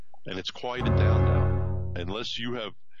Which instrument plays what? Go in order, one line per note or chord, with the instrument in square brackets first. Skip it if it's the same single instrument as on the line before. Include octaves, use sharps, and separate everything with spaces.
[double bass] C2 F#2